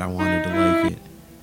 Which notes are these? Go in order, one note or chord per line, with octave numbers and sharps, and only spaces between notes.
D#4
E4